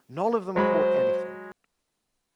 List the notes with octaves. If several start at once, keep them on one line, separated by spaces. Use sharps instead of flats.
F#3 G#3 C5 B5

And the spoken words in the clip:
None of them caught anything.